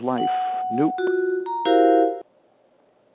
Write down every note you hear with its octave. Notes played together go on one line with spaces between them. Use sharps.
F#5
F4 F#4
A#5
E4 F#4 G4 A#4 C5 F5